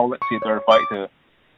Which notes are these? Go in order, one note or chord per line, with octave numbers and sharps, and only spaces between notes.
C#6
C#5
D6